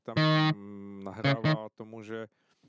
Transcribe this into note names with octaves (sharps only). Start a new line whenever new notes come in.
D#3
C#3
D#3